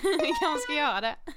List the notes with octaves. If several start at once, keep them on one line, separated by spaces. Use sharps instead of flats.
D#5
A#5
B5
B4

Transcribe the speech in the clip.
vi kanske ska göra det.